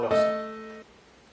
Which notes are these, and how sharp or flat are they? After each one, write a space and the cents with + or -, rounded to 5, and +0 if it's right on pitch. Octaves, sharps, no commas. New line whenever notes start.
A3 +0 A4 +0 D#5 +0